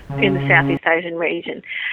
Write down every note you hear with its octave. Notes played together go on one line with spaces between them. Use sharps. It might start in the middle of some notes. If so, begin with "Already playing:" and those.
C#3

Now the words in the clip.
in the Southeast Asian region.